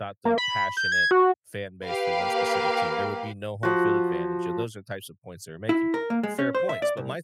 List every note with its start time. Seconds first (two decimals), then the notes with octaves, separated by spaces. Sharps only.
0.25 A#3
0.38 B5
0.77 G6
0.92 G#6
1.11 F#4
1.84 G4 B4 F5
2.21 A#3
3.63 F3 F#4
5.69 E4
5.94 A#4
6.10 A#3
6.23 G#3
6.39 C#4
6.55 C5
6.69 E5
6.82 D5
6.97 C2